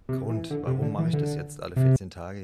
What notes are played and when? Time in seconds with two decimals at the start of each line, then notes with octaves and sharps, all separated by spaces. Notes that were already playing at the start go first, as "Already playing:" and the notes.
0.09 C3
0.29 E3
0.50 D3
0.67 C3
0.82 D3
0.98 E3
1.13 D3
1.76 C3